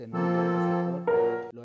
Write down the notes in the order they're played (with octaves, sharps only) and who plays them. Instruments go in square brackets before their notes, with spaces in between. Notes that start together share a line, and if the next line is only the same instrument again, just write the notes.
[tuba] F3 [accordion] A#3 C4 A4
[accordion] A#2 F#3 [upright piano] A#4